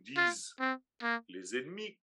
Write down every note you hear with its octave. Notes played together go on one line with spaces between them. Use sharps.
F4
C4
A#3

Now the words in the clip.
disent les ennemis,